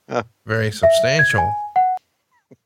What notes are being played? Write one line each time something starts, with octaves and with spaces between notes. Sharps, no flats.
E5
G#6
G#5
F#5